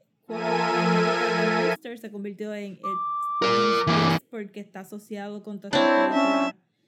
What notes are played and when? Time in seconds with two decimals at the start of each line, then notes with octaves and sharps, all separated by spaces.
0.28 F3 A4 A#4 E5 G#5 D#7
2.84 D6
3.42 A#4 D5
3.87 E3 A#3
5.73 C4 D4 E4 C#5
6.14 C#4 E5